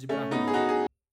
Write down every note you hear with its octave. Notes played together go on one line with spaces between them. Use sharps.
A3 C#4
B3 D#4
G#4
D#4 F#4
G#4